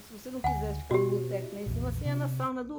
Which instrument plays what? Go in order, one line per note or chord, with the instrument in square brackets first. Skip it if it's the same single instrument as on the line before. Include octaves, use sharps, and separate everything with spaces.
[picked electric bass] D2 [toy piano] F#5 G#5
[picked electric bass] B2 [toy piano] F#4 G4
[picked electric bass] A#1 E2
C3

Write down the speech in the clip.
Se você não quisesse ficar no boteco lá em cima, você ia na sauna do